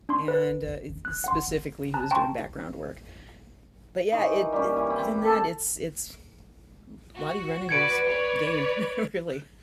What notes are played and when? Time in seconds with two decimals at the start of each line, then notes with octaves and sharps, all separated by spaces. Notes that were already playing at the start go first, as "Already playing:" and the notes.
0.09 D4 C6 C#6
0.28 B4
1.05 F#6
1.24 F#5 C6
1.94 A5 A#5 F#6
2.11 G5 A5 A#5 C6 C#6
4.12 D#3 E3 D#4
4.52 G3 A#3 C#4
4.77 E3
4.90 C4 E4
5.23 A4
7.15 F#4
7.69 F#4 B4 D5 G#6 C#7 D7
8.05 B4 C#5 D5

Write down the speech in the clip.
And uh, specifically, he was doing background work but yeah, it, it other than that, it's it's Lottie Reiniger's game, really.